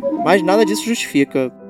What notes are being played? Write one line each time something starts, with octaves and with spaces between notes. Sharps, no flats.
C#5
D#4
F5
C4
D#4